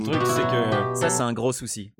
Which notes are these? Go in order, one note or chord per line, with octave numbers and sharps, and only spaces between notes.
B2 G4
F#4
E4
F#4
F#3
B2 G4
F#3 A4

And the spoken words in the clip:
le truc, c'est que Ça, c'est un gros souci.